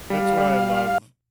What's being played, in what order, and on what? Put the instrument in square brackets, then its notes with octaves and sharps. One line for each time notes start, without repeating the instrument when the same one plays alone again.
[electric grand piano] G3 [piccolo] F5
[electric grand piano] G3